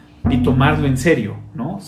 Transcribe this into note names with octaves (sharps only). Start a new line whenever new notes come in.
F#1 A#3 B3